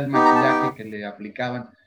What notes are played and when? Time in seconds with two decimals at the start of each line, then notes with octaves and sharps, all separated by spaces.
0.13 B3 D#4 G4
0.25 A#5
0.36 A5
0.48 G5